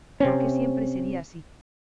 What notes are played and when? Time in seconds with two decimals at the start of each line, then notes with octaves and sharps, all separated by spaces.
0.20 C3 C4 C#4